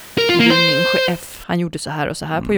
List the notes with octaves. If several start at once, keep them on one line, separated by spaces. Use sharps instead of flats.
A#4
F4
A#3
C5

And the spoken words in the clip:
du min chef, han gjorde så här och så här på Mm.